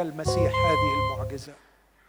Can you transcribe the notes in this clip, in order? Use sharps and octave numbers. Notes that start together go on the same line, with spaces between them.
D2 G#2 F#4 C5
C6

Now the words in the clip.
المسيح هذه المعجزة.